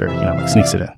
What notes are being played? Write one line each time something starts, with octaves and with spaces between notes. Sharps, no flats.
F2 C3 E3 E5
F2 C3 E3 F5
D5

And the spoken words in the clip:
or, you know, like sneaks it in.